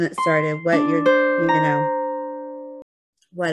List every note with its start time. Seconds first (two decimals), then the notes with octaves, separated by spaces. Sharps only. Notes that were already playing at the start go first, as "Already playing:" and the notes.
0.18 C6
0.72 D4
1.06 C5
1.49 A#5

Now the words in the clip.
it started what you're you know what